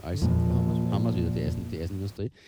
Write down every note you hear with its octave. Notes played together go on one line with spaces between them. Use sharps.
E2 A#2 F3